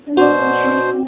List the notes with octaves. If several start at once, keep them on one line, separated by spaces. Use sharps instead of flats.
B2 F#4 C5 D5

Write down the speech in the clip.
thing called church will